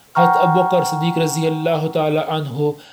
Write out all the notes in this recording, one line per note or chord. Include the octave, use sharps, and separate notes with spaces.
F#5 G5 A#5 C#6 F6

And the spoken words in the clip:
hat abubakar sidik raziallahu taala anhu